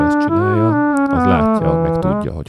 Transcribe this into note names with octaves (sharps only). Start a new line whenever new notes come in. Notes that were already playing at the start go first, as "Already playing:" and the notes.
Already playing: D4
E4
F#4
E4
D4
C#4
C#4
B3
A3
E3
F#3
G#3